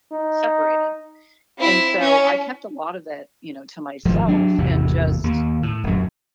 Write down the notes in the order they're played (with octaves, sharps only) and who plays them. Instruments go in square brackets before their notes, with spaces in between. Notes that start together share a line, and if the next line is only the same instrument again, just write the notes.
[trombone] D#4
[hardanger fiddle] C4 E4
C#4
[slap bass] G1 G#2 D#3 F3
F#3 D4
G#1 E2 C3
D#2
A2
D1 F#2